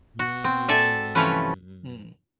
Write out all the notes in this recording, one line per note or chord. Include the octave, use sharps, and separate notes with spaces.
F#4
C4
A4 D5 E5 G#5
C3 E3 F3 A3 C#4 B4